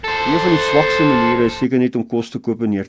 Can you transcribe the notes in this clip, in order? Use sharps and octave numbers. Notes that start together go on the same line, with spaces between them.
A4 C5